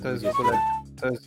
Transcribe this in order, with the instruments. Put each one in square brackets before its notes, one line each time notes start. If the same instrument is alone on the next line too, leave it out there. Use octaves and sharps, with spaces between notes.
[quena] D#5
C#6
B5
A5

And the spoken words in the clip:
to jest w ogóle to jest